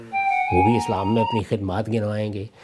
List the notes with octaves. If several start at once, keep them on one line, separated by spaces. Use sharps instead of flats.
G5
F#5
G#5
A#5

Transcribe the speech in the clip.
وہ بھی اسلام میں اپنی خدمات گنوائیں گے۔